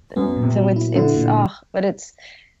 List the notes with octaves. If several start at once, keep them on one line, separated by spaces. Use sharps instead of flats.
F#2 B3
A#2
C3
F#3
E4
D3 E4
A#2